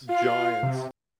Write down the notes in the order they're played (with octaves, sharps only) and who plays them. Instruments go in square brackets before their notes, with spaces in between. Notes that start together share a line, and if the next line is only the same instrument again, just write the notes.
[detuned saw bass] F4 [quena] F5
[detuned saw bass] C3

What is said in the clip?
giants.